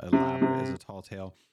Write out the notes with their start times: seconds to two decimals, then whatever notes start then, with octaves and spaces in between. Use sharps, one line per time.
0.13 C3
0.42 C3